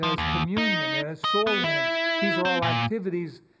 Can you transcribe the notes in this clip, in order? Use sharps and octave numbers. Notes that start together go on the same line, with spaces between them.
F3
D#2
D#4
D#5
B3
E4
C4
A#2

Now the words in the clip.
has communion, it has soul winning. These are all activities